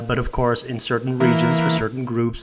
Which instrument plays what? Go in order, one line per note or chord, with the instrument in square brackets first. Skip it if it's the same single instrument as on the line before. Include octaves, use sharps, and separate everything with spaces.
[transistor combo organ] E3 A#3